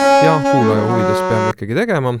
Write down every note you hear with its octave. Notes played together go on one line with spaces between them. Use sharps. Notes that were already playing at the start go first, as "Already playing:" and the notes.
Already playing: C#4
C#4
A3
F#3
F#3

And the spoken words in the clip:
ja kuulaja huvides peame ikkagi tegema.